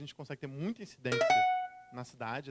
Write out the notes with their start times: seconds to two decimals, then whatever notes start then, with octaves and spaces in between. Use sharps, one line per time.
1.12 A#4
1.21 E5
1.30 F#5